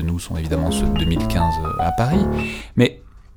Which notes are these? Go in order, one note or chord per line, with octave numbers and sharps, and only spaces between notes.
C#4
C#2
F7
A2
A5
D#6
F#5
D1
E7